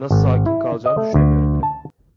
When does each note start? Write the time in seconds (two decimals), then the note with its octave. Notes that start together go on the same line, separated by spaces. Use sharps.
0.10 G#1
0.46 E4
0.86 D#5
0.97 A3
1.14 D2
1.63 A5